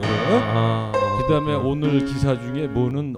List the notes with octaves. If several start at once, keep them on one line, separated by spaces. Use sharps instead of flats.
A1
C5
C#3